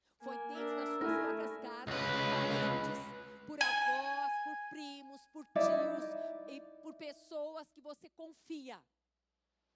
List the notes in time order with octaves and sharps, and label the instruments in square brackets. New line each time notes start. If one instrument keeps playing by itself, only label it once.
[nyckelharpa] A#3 [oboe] G#5
[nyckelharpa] D4 A#4 [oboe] E5
[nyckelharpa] A3 G#5 [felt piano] E4 [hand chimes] A4 F6 A#6
[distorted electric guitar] C#2 B4
[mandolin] G#5
[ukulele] D#4 E4 D5 E5